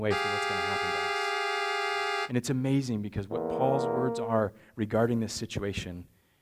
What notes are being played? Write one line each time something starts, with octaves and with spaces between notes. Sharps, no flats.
G4 G#4 F5
E2 A#3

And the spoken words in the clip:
way for what's going to happen to us. And it's amazing because what Paul's words are regarding this situation,